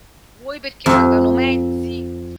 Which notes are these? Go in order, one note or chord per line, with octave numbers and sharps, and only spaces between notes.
F2